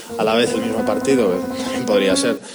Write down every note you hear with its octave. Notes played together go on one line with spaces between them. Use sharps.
A#3
A#3
B3
C4
B3
C4
B3
C4
B3
C4
B3
C4
B3
C4
B3
C4
B3
C4
B3
C4
C#4